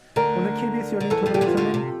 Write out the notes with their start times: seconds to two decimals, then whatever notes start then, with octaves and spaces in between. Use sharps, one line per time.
0.16 D2 D3 A#4
1.00 D3
1.10 E2 E3 A4
1.23 F2 F3 A4
1.34 D3 G4
1.41 E2 E3 F4
1.57 D2 D3 F4
1.74 C3